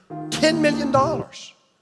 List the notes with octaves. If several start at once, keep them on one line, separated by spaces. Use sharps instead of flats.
D#3 F4
D#2 F4
D#2 D#4
D4
D#3 D#4
C2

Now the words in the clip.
$10 million.